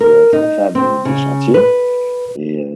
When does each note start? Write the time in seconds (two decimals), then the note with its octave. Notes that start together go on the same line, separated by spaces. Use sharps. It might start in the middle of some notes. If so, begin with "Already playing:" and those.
0.01 A#4
0.33 D#4
0.75 C4
1.05 C#3
1.54 B4